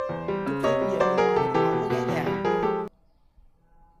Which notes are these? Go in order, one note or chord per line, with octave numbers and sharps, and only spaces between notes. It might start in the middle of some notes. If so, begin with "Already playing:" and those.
Already playing: C5 D5
E2
G3
C#3
C3 C#5 D#5
G3
F#3 C5 D5
F#3 G#4 A#4
C3 G4 A4
E3 G4 A4
B2
B2
E2
G3
F3 G#4 A#4
G#3 G4 A4